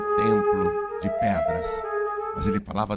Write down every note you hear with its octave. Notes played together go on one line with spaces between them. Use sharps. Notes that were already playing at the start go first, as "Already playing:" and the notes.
Already playing: G#4
A#4
E5
F5
E5
A#4
A4
G#4
G#4
A4
A4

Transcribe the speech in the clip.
templo de pedras, mas ele falava